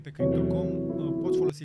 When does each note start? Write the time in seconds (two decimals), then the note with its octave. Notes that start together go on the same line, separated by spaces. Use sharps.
0.19 E2 C3 F#3 A3 C#5
0.89 E4
1.25 F#4